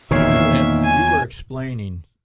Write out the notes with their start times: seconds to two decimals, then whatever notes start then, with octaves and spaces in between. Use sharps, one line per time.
0.11 E2 A#2 D#3 C#5 E5 C7
0.84 G#5